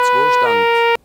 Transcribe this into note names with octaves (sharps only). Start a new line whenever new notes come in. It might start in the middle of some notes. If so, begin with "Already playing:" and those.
Already playing: B4
A#4